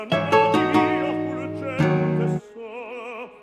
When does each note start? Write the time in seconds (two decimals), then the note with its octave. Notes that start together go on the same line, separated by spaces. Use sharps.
0.12 G#2 E3 C#5 E5
0.32 A4 C#5
0.54 D#4 F#4
0.74 D#4 F#4
1.79 D#2 D#3 F#3